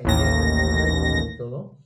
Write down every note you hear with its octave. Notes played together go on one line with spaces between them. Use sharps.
A1 D#2 A#6